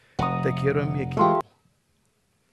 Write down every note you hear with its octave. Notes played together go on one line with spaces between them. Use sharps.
F1 F#5 A#5 D#6
E3 G#3 A3 F4 G4